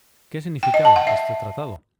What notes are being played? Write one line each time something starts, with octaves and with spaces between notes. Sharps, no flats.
G5
D#5
A5
F#5
E5